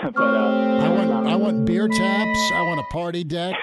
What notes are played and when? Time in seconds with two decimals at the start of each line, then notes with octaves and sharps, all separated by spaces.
0.16 A3 C4 G4 C#5 C#6 F6
1.91 D#5 B5